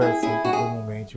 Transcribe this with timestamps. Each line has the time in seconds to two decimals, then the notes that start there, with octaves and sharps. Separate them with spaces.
0.01 E4 G#4
0.23 E4 G#4
0.45 F#4
0.53 G#4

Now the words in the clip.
é sempre comumente